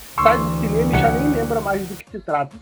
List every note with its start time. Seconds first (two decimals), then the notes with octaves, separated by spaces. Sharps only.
0.18 D2 E3 C6 C#6 E6
0.93 C2 C3 F#5 C#7